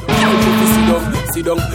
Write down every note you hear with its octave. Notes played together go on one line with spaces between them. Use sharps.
A3 G#4